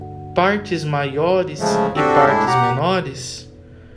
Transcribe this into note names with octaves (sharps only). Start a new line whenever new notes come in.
C#3 F3 G#3 A3
C4 D4 F#4 G4 A4
A2 G#3 D4 E4
G4 F#5 A#5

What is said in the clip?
partes maiores e partes menores?